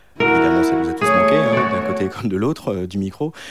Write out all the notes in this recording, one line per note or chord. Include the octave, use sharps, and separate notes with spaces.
E4 F#4 A#4
A3 G#4 C#5
F#4 D5